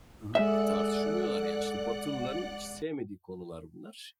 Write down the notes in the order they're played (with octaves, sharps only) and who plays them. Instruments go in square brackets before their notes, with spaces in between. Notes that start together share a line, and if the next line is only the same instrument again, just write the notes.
[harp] G#3 E6 [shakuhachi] A4 [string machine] D5 F#5 F#6 [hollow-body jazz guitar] E5